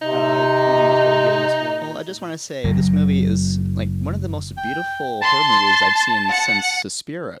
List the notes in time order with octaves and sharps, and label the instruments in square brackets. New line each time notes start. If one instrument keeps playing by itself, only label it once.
[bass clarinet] C3 [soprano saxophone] D#4
[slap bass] F#1 F#3
[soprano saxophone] G5
[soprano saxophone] A5 [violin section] C6
[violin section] F#5 C#7